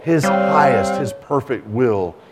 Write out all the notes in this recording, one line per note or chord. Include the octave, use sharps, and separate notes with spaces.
G3 C4 C#5 F5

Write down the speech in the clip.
His highest, his perfect will